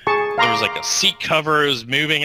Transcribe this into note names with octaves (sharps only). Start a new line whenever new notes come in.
G#4 A5 C#6
F5 A#5 C6 D6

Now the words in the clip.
there was like a seat cover was moving.